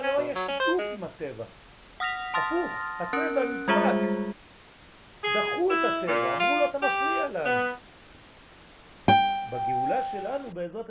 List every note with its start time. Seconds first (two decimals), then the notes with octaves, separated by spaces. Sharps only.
0.03 C#4
0.18 B2
0.35 F#3
0.48 C#4
0.60 C5
0.79 G#3
2.00 F#5 D#6 F6 A#6 B6 F7
2.34 A5 C6 D#6 F6 A6 A#6
3.13 C#4 A#4 F#6 D7
3.68 G3 G#3 F4 G#4 C5 E5
5.24 G#4
5.70 E4
6.07 A#2
6.39 F4
6.82 G4
7.45 B3
9.08 G5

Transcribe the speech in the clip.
לא היה שיתוף עם הטבע. הפוך, הטבע נדחק. דחו את הטבע, אמרו לו אתה מפריע לנו. בגאולה שלנו בעזרת